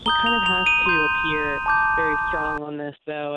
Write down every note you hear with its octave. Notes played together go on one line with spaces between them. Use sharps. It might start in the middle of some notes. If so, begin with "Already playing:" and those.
A#5 D#6 G6 G7
F7
F7
D#7
C6 G6
A5 D6 G6